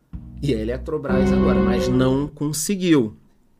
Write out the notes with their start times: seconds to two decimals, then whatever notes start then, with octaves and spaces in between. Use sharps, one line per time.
0.13 B1 A#3
1.09 F#1 C2 D3 F#3 G3 F#4 C5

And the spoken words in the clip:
e a Eletrobras agora, mas não conseguiu.